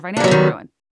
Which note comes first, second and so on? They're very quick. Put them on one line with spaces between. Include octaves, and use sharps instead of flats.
D4 G3 F#3 B3 D#3